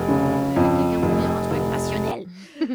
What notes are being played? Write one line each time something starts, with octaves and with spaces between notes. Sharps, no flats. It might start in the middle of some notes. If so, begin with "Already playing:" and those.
Already playing: F1
C#3
F2
F1
F1